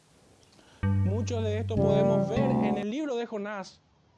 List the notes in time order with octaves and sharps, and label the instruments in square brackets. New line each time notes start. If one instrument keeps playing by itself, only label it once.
[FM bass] G2
[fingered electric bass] C#3 F3 [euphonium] G3
[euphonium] D2 [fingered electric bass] C3 G3 [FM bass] A3